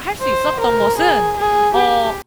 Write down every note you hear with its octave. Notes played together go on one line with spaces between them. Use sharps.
C5
A#4
G#4
G#4
G4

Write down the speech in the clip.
할수 있었던 것은 어